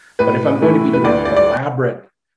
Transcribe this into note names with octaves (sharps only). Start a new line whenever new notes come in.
A2 B4
E3 A3 E4
B4
D2 D5
D5
D5